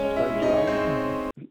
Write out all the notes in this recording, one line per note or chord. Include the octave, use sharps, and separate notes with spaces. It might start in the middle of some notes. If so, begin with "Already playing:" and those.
Already playing: G#3 C#4 C#5
E4 E5
G#3
D#4 D#5
C#5
G#3 C4 C5